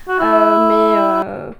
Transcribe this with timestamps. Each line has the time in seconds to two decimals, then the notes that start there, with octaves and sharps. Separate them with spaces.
0.08 F#4
0.19 E4